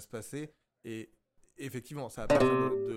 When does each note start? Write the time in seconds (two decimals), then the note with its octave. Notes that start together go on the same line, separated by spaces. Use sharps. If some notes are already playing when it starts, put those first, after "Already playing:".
2.30 D3
2.35 C#3
2.40 C3